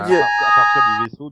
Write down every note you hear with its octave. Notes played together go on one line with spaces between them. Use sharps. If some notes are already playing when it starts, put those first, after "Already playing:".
G#5 A#5
D#6